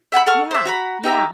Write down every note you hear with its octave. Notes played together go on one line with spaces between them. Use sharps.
E5 F#5 G#5 B5
A4 F#5 C#6 F6
C5 E5
F#4 A#5 B5
D#4 G4 E5 A#5